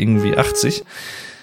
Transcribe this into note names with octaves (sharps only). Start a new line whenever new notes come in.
G#4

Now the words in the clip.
irgendwie 80.